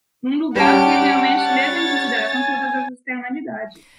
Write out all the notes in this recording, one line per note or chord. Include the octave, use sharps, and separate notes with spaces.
G3 C#4 G4 F#5 A5 D7
C#5 A6
G#5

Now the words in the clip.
num lugar que realmente leva em consideração todas as externalidades.